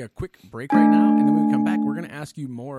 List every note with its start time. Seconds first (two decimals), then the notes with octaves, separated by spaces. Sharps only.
0.70 A3 D4 G#5